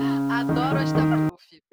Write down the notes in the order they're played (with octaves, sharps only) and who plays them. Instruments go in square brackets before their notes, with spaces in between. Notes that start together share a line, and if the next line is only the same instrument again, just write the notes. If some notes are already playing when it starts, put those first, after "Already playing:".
Already playing: [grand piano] C#3
D#3
D#3
D#3